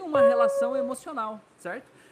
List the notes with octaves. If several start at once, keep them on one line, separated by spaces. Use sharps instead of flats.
C#5